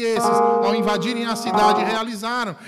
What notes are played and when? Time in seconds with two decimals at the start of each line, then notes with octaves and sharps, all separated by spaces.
0.16 A#3
0.24 G#3
1.46 F#3
1.54 G#3
1.61 F#3
1.77 F3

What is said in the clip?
esses, ao invadirem a cidade, realizaram.